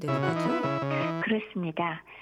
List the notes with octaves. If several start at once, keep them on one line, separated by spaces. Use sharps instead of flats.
C#3 E4
E3 F#4
D#4
B3 E4
C#3 E4
C#3
D#4
E3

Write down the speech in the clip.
되는 거죠. 그렇습니다.